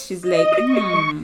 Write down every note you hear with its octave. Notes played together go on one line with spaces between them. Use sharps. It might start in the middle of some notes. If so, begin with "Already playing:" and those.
D#5
C#6